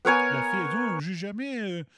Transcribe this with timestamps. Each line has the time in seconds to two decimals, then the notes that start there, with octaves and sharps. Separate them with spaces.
0.05 B3 A#4 C#5 G#5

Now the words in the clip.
la fille a dit Oh, J'ai jamais, euh,